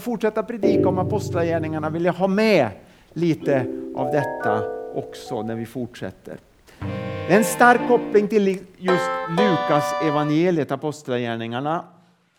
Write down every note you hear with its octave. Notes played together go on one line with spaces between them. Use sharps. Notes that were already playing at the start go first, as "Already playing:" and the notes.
G2 B2 D3 D#3 F3 G3
C4 E4 F#4 G4 C5
A4 D5 E5 F#5
C5 D#5 G5 A#5 G#6
A4 B4 F5 F#5 D6 F#6
F#5
B1 G2 D#3 C4
C5 A5
A#3 D4 F4
C4 A4
B3 D5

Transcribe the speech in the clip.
fortsätta predika om apostlagärningarna vill jag ha med lite av detta också när vi fortsätter. Det är en stark koppling till just Lukas evangeliet, apostlagärningarna.